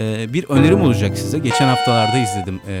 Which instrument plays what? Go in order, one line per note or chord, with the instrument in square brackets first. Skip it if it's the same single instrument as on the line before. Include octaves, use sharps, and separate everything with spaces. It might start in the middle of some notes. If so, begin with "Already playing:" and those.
[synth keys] G2 B2 E3
[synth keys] A#4 [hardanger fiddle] F#5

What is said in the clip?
bir önerim olacak size. Geçen haftalarda izledim